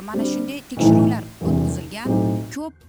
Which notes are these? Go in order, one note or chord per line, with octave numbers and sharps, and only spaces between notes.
D3 G3 C4
B1 A2 E3 A3
E1 E2 C3 G3
B1 A2 F#3 C4 G4